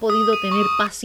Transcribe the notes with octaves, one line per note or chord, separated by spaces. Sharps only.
D#6
D#7
C#6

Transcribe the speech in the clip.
podido tener paz